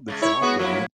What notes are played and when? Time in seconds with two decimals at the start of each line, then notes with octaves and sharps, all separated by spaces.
0.08 C#3 G#3
0.22 E4 C#5
0.42 B3 F#4 G#4
0.59 F3 F#3 A#3 E4